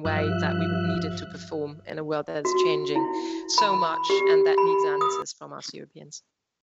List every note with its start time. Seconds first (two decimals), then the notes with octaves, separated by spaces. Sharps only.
0.05 G2 F3 E5 F#6
2.45 F#4
2.96 E4
3.58 B5
4.10 G4
4.58 B5
5.01 D#6